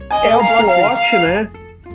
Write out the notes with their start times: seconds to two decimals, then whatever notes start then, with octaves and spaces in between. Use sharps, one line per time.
0.11 D#5 G#5
0.40 F5 A#5
0.69 F5
0.97 F5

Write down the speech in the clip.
é, é o plot, plot né?